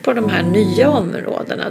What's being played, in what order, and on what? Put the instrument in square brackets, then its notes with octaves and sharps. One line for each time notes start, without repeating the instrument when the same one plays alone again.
[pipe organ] G#2 D#3 F#3 B3 E4